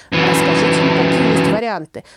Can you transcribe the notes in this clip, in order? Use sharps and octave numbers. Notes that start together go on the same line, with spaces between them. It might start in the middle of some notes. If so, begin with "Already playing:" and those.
F#2 E3